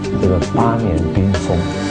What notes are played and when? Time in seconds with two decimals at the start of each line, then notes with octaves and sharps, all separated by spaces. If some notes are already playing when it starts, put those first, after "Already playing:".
0.12 E2 C3 G3 D4
0.54 D2 C3 E3 A#3 D4
0.96 C3 E3 A#3 D4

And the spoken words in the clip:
这个八年冰封，